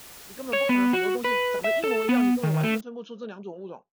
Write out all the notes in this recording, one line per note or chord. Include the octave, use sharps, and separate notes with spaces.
C#5
B3
F#4
B4
E5
A4
B3
D#3
A3